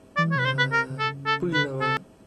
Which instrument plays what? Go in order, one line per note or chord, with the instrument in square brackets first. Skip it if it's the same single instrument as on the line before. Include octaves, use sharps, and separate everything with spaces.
[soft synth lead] E3 [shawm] D5
[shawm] C#5
[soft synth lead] C3 [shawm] B4
[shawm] C5
[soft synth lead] C#3 [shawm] B4
[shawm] A#4
[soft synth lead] C#3
[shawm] A4
[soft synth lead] C3
C#3
[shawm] A4
B4
A4